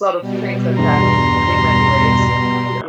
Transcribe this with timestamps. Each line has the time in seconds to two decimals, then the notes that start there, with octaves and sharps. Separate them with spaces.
0.20 B2 G3
0.79 E2 G2 A#5 C6